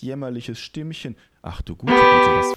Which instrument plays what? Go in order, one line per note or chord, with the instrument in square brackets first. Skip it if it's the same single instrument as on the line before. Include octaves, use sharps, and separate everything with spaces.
[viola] B3 G4